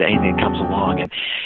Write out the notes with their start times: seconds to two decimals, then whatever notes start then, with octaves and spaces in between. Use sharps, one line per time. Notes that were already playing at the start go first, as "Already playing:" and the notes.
0.12 E2 C#3 F#3 G5
0.37 A5
0.62 G5
0.86 D3 A3 C#4 F#5